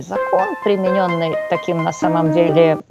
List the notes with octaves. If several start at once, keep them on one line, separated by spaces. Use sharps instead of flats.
C5
A5
C6
C5
C6
D#5
C6
C6
D#4
D#4
G4